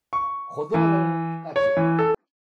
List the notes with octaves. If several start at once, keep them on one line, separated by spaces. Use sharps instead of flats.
C#6
E3
C#5
E3
A4